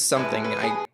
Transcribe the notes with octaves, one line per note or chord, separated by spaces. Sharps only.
A2 G#3 B4
B4
G#4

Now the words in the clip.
something I